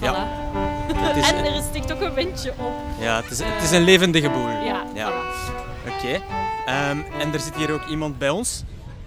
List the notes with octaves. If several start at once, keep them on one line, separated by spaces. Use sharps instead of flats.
G3 D4
G3 D4
G3 D4
G3
C4
A3
B3 D4
B3
A3 E4
E3 D4
B3
B3 F#4
B3
G4
G3 A4
F#3 G4
D3 E4
B2 F#4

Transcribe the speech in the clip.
Ja. Het is, En er stikt ook een windje op. ja, het is, het is eh, een levendige boel. Ja, Ja. voilà. Oké. Ehm, en er zit hier ook iemand bij ons.